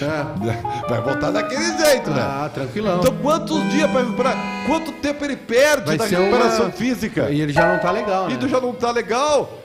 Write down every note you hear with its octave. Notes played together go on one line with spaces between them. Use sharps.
D#3
F4
G#4
D5
D4
D#5
A3
F#5
A#4
G#3
E3 G#3 A3
G3 B4 G5
B3 G#4
F4 F#4 G#5
D#5 E5 G#5 A5 F#6 A#6
C6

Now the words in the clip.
Vai voltar daquele jeito, né? É. Ah, tranquilão. Então quantos dias para recuperar? Quanto tempo ele perde Vai da recuperação uma... física? E ele já não tá legal, né? E já não tá legal.